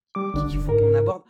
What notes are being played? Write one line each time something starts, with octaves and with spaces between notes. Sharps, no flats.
G3 D6
A1 D3 D4
F#1
G#2 A#4